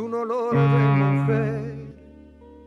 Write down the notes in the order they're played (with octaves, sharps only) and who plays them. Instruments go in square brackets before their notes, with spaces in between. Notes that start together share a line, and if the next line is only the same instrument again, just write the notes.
[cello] C#3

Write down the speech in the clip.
un olor de mujer,